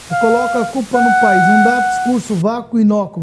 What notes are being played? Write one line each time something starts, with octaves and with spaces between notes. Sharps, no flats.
F5
F#5